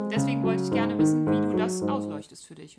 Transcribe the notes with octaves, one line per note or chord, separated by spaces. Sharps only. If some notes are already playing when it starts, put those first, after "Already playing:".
Already playing: G#3 C4
C#3
F#3
G#2
D#3
G#2
F#3
G#2